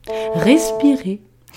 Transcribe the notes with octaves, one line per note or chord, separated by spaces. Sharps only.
A3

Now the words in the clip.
respirez